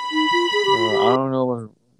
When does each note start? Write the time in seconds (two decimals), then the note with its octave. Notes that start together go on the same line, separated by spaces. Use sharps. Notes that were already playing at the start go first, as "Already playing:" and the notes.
Already playing: B5
0.12 D#4
0.32 F4
0.53 G#4
0.65 G4
0.78 F4
0.90 G4